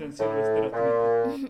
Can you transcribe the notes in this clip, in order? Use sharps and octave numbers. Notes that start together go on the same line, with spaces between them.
A2
A#2